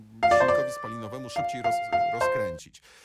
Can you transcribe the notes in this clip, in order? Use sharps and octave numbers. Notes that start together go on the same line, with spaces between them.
F5
D5
C5
D5
F5
F5
F5
C5